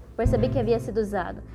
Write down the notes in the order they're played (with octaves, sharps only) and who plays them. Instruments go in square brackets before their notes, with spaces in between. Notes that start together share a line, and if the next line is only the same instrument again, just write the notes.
[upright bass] A2 [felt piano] C3 C4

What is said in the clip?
Percebi que havia sido usado.